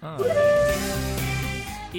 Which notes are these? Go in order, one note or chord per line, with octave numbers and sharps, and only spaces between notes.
G4
B4
E5
D5